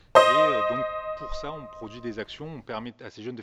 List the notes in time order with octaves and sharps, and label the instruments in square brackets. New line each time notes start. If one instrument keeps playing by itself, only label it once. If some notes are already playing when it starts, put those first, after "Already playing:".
[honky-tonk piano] C5 D#5